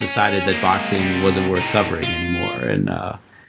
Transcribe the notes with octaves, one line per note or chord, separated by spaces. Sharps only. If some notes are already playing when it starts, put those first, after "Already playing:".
C#4
G#3 A#3
C3 G3
A2 D#4
F4